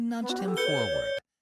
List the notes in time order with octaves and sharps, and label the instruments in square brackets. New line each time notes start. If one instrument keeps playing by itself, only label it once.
[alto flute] B3
F#4
G4
A4
[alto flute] B4 [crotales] G6 C#7 G7
[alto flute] C#5
B4
C#5
D5
C#5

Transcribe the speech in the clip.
nudged him forward,